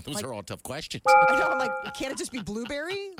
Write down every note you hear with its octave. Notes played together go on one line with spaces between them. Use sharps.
C5 G#5 D#6 F6 D7